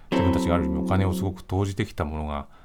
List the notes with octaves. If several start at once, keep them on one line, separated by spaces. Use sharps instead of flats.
F#3 C4 E4 A4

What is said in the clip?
自分たちがある意味お金をすごく投じてきたものが